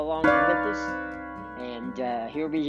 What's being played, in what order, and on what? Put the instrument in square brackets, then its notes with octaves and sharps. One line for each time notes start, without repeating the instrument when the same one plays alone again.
[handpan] D#4 D5 [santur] B4 C#5 F5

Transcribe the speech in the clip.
along with us. And uh, here we